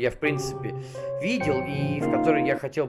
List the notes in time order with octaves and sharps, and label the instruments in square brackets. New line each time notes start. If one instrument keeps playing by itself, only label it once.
[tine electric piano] C#3 F#4 G4
C3
C5 C#5
G#1 F#3 C5 G5 C#7
A1 C#3
A#3 C#4 D#4 F4 A#4 F5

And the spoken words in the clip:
я, в принципе, видел и в который я хотел